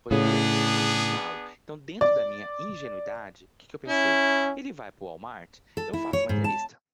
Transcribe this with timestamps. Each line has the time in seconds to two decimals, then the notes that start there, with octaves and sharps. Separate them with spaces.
0.11 A2 C#3 B3 D4 G#4
2.01 D5
3.88 C#4 E4
5.77 A4
5.93 E4
6.13 C#5
6.29 G#2
6.44 A5